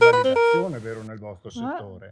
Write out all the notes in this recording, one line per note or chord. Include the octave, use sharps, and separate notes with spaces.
A#4
B4
C4
A#4